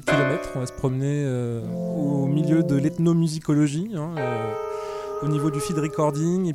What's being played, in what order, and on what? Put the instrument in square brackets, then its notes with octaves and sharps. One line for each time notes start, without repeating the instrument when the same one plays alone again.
[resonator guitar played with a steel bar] D4 F#4 C5 C#5 D#5 E5
[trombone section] F3 A3
[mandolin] D#4 A4 G5 [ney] G#4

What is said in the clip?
de kilomètres. On va se promener euh, au milieu de l'ethnomusicologie. hein, euh, au niveau du feed recording et